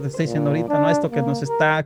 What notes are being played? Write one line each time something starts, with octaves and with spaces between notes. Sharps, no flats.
A#2
D4
A#3
A#4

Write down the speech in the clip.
te está diciendo ahorita, ¿no? Esto que nos está